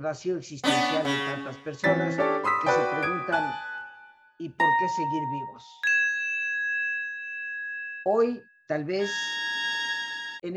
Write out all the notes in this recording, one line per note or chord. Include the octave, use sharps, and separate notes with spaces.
B3 C#4 D4
C#3
E3 C4 C#4 A6 B6
C#4 D4 G4 A4 C#5 D5
B5 C6 D#6 E6 B6
F#4 B4 D5 G5
D#6 G#6 D7
G#5 A5 F#6
A#5
G#6 E7
A#5 G#6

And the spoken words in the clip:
vacío existencial de tantas personas que se preguntan, ¿y por qué seguir vivos? Hoy, tal vez, en